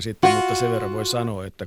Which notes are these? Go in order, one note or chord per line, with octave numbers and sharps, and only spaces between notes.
F4 F#4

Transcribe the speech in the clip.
sitten, mutta sen verran voi sanoa, että